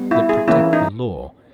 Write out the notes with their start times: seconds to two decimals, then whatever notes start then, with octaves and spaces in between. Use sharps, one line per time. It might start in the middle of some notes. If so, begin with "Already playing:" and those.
Already playing: G3 B3
0.11 E4
0.29 G#4
0.48 E3 A#3 C#4 E4
0.73 D#4